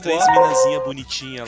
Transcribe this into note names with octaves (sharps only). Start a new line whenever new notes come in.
F#5
A#5
C5